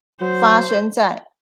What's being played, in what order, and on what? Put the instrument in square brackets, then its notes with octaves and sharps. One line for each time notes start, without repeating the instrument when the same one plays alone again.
[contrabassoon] F#3 [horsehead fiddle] C5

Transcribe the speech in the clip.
发生在